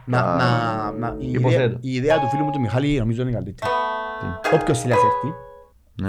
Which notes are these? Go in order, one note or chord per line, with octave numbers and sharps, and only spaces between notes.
D2 D#4 C#5
C#5 G#5
A3 B3
D#3 G#4 F5 G#5
G#4 B4 C#5